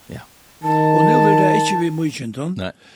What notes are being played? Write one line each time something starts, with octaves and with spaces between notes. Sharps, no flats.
D#3 A5